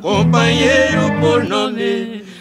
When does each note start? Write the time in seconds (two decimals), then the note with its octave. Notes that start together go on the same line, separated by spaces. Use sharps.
0.10 E2 B2
0.49 D4
0.88 G#2 D#3 D4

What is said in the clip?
companheiro por nome